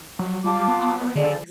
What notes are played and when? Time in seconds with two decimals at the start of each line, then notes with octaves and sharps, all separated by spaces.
0.19 F#3
0.44 G3 F4 A5 D6
0.68 B3
1.15 D3 G#4 A4 D5